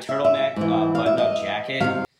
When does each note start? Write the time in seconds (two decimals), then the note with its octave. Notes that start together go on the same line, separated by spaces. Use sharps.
0.09 E5
0.25 E5
0.56 G#2 E3
0.95 F5
1.06 E5
1.18 D#5
1.80 C3 D#3 F#3 F5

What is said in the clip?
turtleneck uh, button up jacket.